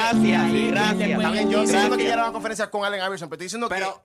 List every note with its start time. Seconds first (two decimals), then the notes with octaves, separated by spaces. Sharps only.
0.13 C#3 A3 F4
0.80 F#3
1.38 D4 G4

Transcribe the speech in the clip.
Gracias, sí, gracias. bien, yo estoy diciendo que llegaron a conferencias con Allen Iverson, pero estoy diciendo Pero-